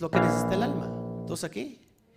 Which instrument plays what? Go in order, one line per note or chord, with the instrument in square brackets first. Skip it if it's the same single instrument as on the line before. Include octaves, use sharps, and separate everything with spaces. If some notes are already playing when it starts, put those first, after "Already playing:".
[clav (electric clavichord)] A#1 E3 F5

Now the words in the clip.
lo que necesita el alma. Entonces aquí,